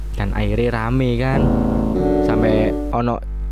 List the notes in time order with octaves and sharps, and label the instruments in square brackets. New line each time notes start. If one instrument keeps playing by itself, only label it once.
[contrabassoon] A1 [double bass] E2 C3
[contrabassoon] F#2 [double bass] D3